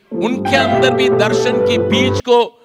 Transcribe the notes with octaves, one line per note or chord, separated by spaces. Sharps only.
F3 A3
G2
G5
F3 A3 F5
E5
B2 G4
A3
B2 A4
A3 A4
G2 B4
F3 A3
G2 C5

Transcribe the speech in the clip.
उनके अंदर भी दर्शन की बीज को